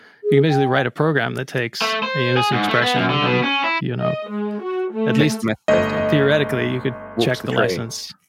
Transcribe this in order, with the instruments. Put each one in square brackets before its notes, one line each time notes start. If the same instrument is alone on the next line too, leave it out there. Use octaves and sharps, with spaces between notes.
[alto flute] G#4
G5
[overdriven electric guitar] A3
C5
G#4
G#2
A3
B3
F#2
D3
B2
C#4
E4
[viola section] D#5
G#3
F#4
A3
[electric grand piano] G1 A3 D#5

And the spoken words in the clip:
you can basically write a program that takes a unison expression and, you know, at least metadata. theoretically, you could Walks check the, the license,